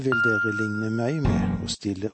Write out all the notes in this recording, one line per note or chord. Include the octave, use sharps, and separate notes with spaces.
F6
E1 F#2 A#3